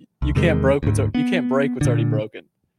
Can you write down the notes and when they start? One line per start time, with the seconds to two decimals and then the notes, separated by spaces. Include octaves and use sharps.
0.22 C2
0.35 E2 C3 D#3 G#3
0.83 D2 G#2
1.15 B3
1.81 A#2 D3